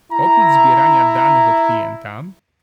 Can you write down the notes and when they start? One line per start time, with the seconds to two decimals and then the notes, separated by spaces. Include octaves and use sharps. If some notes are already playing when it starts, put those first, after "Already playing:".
0.12 E4 A#5